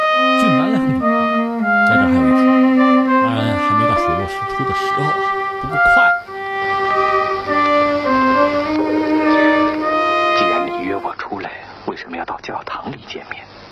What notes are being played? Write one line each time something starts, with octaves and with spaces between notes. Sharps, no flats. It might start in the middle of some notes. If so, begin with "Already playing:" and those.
Already playing: D#5
C4
A#3 D#5
A#3
G#3 F5
C4
D#5
D5
C5
D4 D5
F4
G4
F5
G4
D#5
D4 D5
C4 C5
D4
D#4
D5
F4 D#5